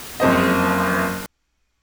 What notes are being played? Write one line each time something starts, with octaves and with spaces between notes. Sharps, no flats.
F#1 F2 C5 D#5